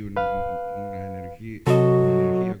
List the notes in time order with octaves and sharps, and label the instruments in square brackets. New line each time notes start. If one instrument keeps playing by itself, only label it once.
[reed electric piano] B4 F5
[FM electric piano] C3 [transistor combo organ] F#3 [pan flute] F#4 [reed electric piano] A4 D#5